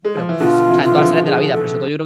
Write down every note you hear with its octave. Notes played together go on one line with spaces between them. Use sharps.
G#3
F3
E3
B2 D3 F4
C3 E3
F4
E3
D3 F3
G#4
A4